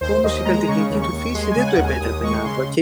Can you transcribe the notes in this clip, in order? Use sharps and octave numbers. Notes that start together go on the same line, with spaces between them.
D#2 C5
D#2 D#5
G#3 A#5
C#3 C#6
D#2
C#6
D#2
C#6
G#3 C6
C#3 G#5
F#5
D#2
G#5
D#2 D#6
G#3 C#6
C#3 C6